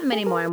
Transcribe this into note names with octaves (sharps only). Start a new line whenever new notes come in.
G#4
A#4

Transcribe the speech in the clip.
them anymore. I'm